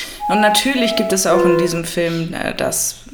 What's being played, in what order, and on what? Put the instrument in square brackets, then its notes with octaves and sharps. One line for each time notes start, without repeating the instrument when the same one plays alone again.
[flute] G#5
E5
[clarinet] F4 [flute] B4